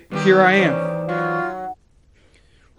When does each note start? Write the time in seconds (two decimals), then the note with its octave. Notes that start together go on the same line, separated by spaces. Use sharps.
0.11 D#2 D#3 G3 B3 G4
0.57 E3 C#4 C5 D5
1.09 F#3 F4